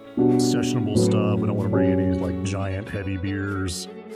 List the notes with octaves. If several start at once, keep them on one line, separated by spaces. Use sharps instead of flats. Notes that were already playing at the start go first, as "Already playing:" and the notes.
B2 G3 D4 F#4
A2 F#3 C#4 F#4 B4
F#3 C#4 G4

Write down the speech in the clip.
sessionable stuff. We don't want to bring any like giant heavy beers.